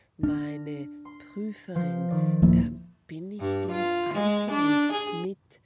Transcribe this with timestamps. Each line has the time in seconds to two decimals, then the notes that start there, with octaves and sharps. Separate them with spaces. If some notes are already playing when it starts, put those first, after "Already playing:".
0.23 D4 F6 A#6
1.05 C6
1.75 F3 C5
2.10 D#3 D5
2.42 D1 F3 A#3 E4
3.40 G2
3.71 F4
4.13 G#3
4.51 D4
4.92 G#4